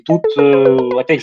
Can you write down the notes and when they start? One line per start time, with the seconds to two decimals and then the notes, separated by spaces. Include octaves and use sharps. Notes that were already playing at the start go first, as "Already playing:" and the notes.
0.10 D#5
0.24 A4
0.39 A#4
0.53 C5
0.65 B4
0.78 A#4
0.91 B4